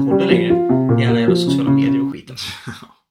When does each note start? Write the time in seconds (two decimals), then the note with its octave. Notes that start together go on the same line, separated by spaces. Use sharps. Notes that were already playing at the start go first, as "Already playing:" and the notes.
Already playing: C#3
0.11 G3
0.31 F3
0.50 F4
0.69 C3
0.89 A#2
1.09 A#3
1.28 F3
1.48 C#3
1.67 C#3
1.87 C#3